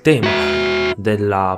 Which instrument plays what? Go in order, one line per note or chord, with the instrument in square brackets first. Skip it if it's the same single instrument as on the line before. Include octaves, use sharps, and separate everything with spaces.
[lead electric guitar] F#4 E5